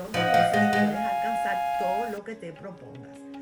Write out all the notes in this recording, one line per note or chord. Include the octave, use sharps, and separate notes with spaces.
F3 D#5 F#5
F3
G#3 D#5 F#5
G#3
F5 G#5